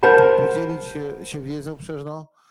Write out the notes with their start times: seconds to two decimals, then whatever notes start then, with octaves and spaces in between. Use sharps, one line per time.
0.03 A#4 C5 F#5 A5 B5